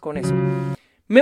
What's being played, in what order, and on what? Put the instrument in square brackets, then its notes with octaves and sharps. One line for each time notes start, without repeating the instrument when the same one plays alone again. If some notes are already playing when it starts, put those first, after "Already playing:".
[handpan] F#3
[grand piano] C#3 [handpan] F3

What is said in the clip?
con eso. Me